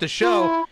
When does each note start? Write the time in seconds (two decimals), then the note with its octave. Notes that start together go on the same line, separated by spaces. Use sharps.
0.21 F4
0.40 E4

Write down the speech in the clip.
the show